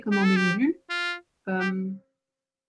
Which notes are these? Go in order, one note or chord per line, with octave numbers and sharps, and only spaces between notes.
G4
A4
G4
F4
G4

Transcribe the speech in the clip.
comment on met une bulle. Euh,